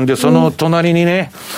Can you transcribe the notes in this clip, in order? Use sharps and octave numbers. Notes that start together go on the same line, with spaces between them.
B3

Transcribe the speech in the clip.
で、その隣にね、